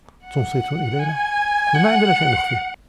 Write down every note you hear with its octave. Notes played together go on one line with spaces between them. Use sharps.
F#5
G#5
F#5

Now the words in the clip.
تنصتون إلينا. نحن ما عندنا شيء نخفيه.